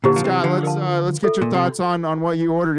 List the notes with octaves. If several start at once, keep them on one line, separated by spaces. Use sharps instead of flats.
A#2 D3 E4 G4 C5
F3
C3 E3
D3 F3
A#4 F5 A5
F4 A4 E5
A#2
C3